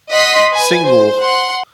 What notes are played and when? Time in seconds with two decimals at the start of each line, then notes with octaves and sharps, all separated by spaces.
0.11 D#5 F#5 C6 D#6 B6
0.53 B4 G#5
0.82 C5
1.19 F#5 C6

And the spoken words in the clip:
Senhor,